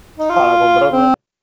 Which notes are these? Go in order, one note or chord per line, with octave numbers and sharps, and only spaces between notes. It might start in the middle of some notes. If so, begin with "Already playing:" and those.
D#4
F4
C4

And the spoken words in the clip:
para comprarme,